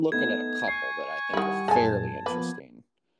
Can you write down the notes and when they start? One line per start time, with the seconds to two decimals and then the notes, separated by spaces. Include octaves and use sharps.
0.12 A3 B3 D#4 G#6
0.68 G#5 C#6 C7
1.33 D#3 G3 E4 F#5
1.68 F#2 A#2 G#3 G#5 A5
2.26 F3 A#3 B3 B4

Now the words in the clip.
looking at a couple that I think are fairly interesting.